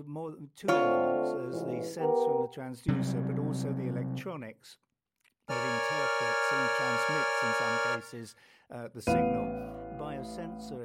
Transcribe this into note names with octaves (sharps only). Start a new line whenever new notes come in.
D3 A3 C4 F4 C#5
A1 G#2 E3
B3 G4 A#4
C3 F#3 G3
A#4 C#5 D5 G#5 F6
A1 B3 B4 F5 D#7